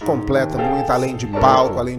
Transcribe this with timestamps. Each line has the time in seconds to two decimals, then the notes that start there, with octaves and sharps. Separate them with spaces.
0.01 G#2
0.35 D#2
0.57 G#4 A4 F5 G5
1.33 A4 A#4 C#5 D5 A5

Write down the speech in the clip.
completa muito, além de palco, além